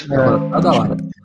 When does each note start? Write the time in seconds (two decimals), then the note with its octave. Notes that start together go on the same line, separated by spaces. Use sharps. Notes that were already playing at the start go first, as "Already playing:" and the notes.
0.18 D#3 G#3 C#4 C5
0.53 E3 G3 C4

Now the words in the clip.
É, avançado da hora.